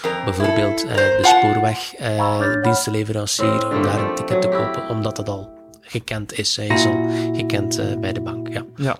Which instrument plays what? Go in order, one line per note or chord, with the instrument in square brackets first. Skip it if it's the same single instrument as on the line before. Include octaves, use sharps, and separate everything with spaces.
[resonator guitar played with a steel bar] F2 A#4
E4 A4
A#4 C5
F4 F#5 A5
[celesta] F5 G#5 A#5 B5 C#6 E6
D4 C#5 D6 F6 G6 A6
C#5 F#5 B5 F6
[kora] A2 C4 D#5 F5
D3 G3 A3 A#3
D#4 G4
F3 A3 D5
F#3
E4 F#4 G4
[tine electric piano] A#2 E4 F#4 A#6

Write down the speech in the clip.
bijvoorbeeld de spoorweg dienstenleverancier om daar een ticket te kopen, omdat het al gekend is. Hij is al gekend uh, bij de bank. Ja. ja.